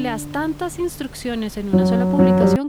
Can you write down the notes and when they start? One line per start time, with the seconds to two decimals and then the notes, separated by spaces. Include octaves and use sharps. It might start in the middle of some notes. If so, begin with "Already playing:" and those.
Already playing: D3
1.73 F#3
2.19 F#3
2.41 G3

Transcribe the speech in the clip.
le das tantas instrucciones en una sola publicación